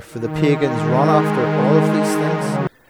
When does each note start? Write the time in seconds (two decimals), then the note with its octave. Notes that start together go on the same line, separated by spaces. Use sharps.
0.09 D#3
0.65 D#3 G#3
2.31 C#3 F#3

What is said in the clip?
For the pagans run after all of these things,